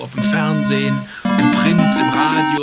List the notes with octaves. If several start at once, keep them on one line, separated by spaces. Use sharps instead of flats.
G#3
G3 A#3
A#3 D4
G3 A#3
G#3
G#3 C4
C4 D#4
C4 D#4
C4 D#4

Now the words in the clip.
ob im Fernsehen, im Print, im Radio,